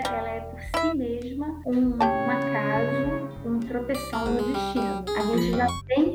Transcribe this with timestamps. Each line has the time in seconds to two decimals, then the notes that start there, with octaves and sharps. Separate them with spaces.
0.05 G3
0.74 E4 E5
2.01 C#3 G4 C#5 G5 A5
3.95 D5
4.13 A#3
4.26 G#2
4.39 G#3
4.54 G3
4.77 G3
5.07 G#4
5.20 G#4
5.38 B5
5.53 F2
5.69 C#6